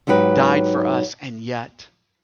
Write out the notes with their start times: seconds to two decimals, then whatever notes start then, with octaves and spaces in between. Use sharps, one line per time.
0.07 G#2 F#3 D#4 G4 B4